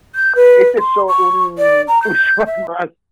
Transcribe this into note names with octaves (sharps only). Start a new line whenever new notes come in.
G6
B4
C6
C#6
D5
A#5
G6
E5